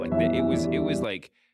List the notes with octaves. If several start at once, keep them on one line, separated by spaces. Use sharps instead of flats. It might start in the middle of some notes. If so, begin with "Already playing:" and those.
Already playing: E3 G3 B3 B4 C#5
E3 E5
E3
D5
G3